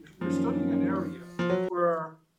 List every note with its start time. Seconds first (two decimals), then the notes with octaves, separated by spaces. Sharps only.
0.21 F#2 D#3 F3 A#3 C#4
1.39 F3
1.50 F#3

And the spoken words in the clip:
we're studying an area where